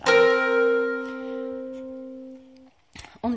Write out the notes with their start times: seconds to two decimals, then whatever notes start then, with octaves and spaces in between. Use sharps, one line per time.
0.06 C4 A#4